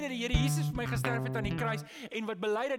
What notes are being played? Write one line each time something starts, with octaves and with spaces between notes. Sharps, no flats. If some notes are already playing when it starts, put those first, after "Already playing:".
Already playing: F3
D3
D3
C3
B2
C3
F3
E3
D3